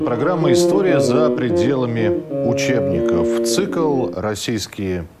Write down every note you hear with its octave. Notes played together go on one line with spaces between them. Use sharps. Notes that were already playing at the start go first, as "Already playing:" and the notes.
Already playing: D#3
F3
F3
F3
D#3
C#3
B2
D#3
F3
D#3
F3
D#3
C#3
A#2
A#2
G#2
F#2
F#2
F2